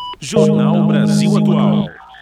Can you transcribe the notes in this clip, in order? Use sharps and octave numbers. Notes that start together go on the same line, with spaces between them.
D#3 G#3